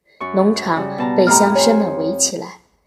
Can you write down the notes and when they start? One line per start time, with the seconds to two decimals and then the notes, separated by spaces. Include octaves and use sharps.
0.20 F#2 C#6
0.76 C#3 G3
0.98 B2 A5 A#5
1.27 F2 A2 G4 A#5 F6
1.55 C5 C#5 G#5